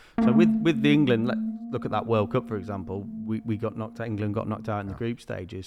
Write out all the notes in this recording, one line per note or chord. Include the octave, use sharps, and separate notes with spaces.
A#3
A3
A#3
A3
G#3
G3
A3
A#3
A3
A#3
A3